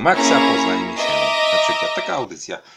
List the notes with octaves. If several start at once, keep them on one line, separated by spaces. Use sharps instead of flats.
A#3 C#4 E4 G#4 C#5 A#5
D#5 E5 A#5 D6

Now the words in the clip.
Maxa poznajmy się. Na przykład taka audycja.